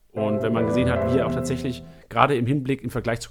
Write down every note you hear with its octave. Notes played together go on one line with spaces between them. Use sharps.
C3 C5 E5
D2
E2 B4 D5
F1
C3 C5 E5
E2
C5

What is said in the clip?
Und wenn man gesehen hat, wie er auch tatsächlich, gerade im Hinblick im Vergleich zu